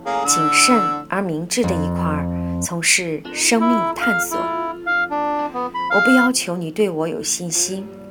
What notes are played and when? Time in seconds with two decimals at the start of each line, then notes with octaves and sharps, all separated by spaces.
0.06 A#3 C#4 G#4
0.25 D3 E6
1.64 F2
3.60 E4
4.01 F5
4.31 E4
4.86 F5
5.11 D4
5.54 B3
5.74 B5
5.90 F5